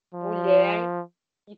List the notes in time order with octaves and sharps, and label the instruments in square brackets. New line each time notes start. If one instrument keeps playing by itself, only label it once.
[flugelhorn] F3